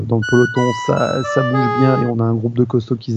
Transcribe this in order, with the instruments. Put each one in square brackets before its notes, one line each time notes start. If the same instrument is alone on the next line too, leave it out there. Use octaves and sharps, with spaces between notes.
[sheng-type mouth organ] F#6
B5
E6
D5
G#4